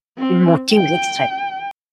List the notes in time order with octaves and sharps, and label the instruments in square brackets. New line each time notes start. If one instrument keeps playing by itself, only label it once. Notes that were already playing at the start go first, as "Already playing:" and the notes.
[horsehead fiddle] C4
G5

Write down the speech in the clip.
une montée aux extrêmes.